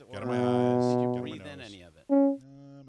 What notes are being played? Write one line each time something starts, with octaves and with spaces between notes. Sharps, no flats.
B2
C#4